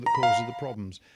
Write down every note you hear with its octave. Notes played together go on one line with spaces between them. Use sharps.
A#5
B5
F5